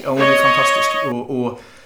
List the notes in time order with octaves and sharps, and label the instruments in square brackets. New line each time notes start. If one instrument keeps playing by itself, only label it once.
[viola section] C#5 D#5